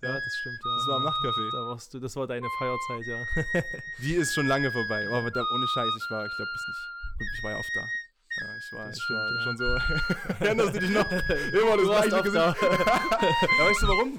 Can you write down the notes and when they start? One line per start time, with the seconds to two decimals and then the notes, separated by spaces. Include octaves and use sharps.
0.02 G#6
0.62 D#6
2.41 C6
3.01 A#6
4.20 G#6
5.32 F6
5.40 D#6
6.00 F6
7.19 A#6
7.27 G#6
7.34 A#6
8.30 A#6
8.39 G#6
8.98 F6
9.59 F6
10.77 G#6
11.61 A#5
11.73 C6
11.84 D#6
11.98 F6
12.57 C6
13.16 A#5
13.47 C6
13.76 F6
13.84 D#6
13.91 C6